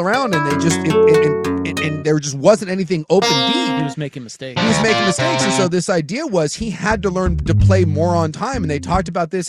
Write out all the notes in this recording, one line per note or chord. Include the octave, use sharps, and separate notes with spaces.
D5
E4
F#2
F#3
A3
F#4
F#2
D#5
A#3 C4
F3 D4
D2
F4 D5
C3
C3
E3
D#2
D2
G#2
G2
F2
D#3